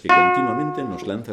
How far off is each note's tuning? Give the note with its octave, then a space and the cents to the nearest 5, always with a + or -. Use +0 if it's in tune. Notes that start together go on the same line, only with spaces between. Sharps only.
F#4 -45